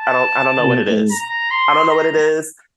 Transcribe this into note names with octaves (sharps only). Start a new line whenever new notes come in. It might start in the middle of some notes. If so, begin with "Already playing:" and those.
Already playing: A5
A#5
C6
A#5